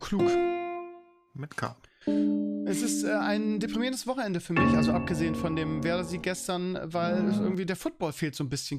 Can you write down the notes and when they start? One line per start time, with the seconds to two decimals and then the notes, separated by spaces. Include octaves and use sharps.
0.19 F4
2.07 G#3 D4
4.56 F#1 D#2 C#4 C#6 A6 E7
6.95 A#2 E3 G#3